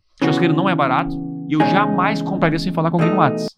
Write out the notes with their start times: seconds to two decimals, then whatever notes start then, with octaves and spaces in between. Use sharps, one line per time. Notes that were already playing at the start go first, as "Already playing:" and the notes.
0.22 C#3 E3 B3 F#4
1.60 E2 C#3 G#3 D#4 G#4
2.99 E2 B2 A3 D#4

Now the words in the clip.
churrasqueira não é barato. E eu jamais compraria sem falar com alguém no WhatsApp.